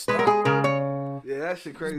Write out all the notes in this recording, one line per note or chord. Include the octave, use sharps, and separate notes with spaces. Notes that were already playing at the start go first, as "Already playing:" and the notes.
G#3 B4
A#4
G#4
C#3 A#4
C#5